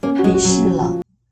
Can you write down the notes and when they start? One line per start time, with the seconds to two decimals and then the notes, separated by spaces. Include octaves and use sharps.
0.03 A#3 C#4
0.19 F#4
0.24 G#3
0.34 F#4
0.45 F#3 C#4
0.65 F#4
0.80 F3